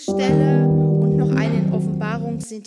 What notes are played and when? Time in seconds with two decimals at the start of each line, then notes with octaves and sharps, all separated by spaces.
0.08 G3
0.29 D#3
0.49 B3
0.71 D#3
0.91 G3
1.12 D#3
1.31 C4
1.52 F#3
1.73 F#4